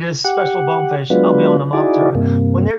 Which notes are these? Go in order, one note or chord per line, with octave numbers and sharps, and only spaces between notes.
G4 F#5
F#3 G#3 B3 D4 F4 B4
D#4 E4 F#4 G#4 D5
G2 C3 A#3